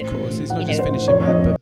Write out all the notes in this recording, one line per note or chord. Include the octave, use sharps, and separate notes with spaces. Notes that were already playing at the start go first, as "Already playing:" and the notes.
Already playing: A1 C5
A1
A2
F3 F#5
A1
C5
A1
F2 C#5
F2 D#5